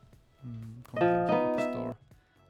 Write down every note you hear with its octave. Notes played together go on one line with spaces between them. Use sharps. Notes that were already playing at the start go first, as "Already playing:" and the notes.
F3 D#5
B3 D#4
E5